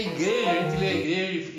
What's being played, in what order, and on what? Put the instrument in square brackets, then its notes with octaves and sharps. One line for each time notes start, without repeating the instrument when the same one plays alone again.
[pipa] B2 E3
[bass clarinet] C5
[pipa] A3 E4 F5
[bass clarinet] D#3
G2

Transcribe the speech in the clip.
igreja, a gente lê a igreja